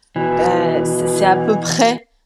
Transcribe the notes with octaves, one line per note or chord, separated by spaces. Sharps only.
B2 E3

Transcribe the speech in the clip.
bah, c'est à peu près